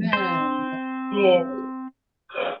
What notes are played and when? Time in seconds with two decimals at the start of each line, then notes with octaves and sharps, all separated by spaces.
0.13 C4 C5